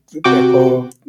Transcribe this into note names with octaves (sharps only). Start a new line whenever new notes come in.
C3 F#4 G5 D6